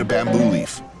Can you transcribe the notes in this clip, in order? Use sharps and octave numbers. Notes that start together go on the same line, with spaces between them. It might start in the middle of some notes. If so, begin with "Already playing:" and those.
Already playing: F#3 A#3 D4
B4
E3 A3 C4 C#5
D5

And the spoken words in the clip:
a bamboo leaf.